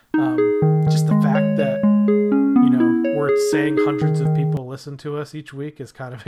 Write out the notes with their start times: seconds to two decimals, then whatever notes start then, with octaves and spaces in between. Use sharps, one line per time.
0.14 D#4
0.38 G#4
0.62 D#3
0.87 D#3
1.11 G#3
1.35 C#5
1.59 C#5
1.83 G#3
2.08 G#4
2.32 C#4
2.56 B3
2.80 E4
3.04 C#5
3.29 G#4
3.53 D#4
3.77 G#4
4.01 D#3
4.25 D#3